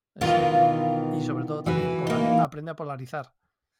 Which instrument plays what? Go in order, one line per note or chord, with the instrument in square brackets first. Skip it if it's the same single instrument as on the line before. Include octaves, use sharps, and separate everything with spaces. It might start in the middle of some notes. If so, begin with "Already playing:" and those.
[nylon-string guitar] B2 A#4 [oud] D#3 E3 F4
[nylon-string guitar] E3 F#4 B4
[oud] A#3 D#4